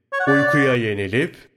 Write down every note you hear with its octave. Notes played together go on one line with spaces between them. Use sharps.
C#5
F#5
D5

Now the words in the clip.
Uykuya yenilip